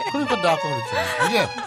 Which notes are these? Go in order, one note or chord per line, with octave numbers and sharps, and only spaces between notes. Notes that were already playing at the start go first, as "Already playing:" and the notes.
Already playing: A#5
D5 A5
C#5 A#5
B4 A5
G#5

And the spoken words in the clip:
그러니까 나 아까 그랬잖아. 이게